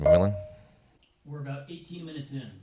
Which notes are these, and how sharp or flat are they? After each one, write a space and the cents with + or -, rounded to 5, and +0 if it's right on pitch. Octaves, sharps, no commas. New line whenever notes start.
D#5 -20